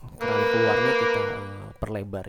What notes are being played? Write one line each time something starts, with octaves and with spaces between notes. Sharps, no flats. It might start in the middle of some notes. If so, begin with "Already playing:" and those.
A#3 B4